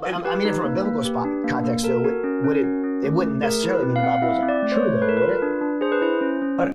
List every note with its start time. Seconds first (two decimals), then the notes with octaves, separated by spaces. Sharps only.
0.25 G4 B4
0.45 D#4
0.65 A#3
0.85 A#3
1.05 G4
1.25 D4
1.44 A#3
1.64 A#3
1.83 A4 A#4
2.04 F#4
2.24 C#4
2.44 C#4
2.64 F#4
2.83 C#4
3.04 A3
3.23 A3
3.43 G#4 A#4
3.63 E4
3.70 B4
3.83 C4
3.96 F5
4.02 C4 F#5
4.13 F5
4.22 E4 E5
4.43 C4
4.49 D5
4.62 A3
4.72 C5
4.76 C#5
4.83 A3
5.02 A4 B4
5.09 A#4
5.17 B4
5.22 F4
5.42 D4
5.61 D4
5.81 G#4 C5
5.92 B4
6.01 E4 C5
6.21 C#4
6.42 C#4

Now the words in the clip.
but and- I mean, from a biblical spot, context, though, would, would it? It wouldn't necessarily mean the Bible wasn't true, though, would it? I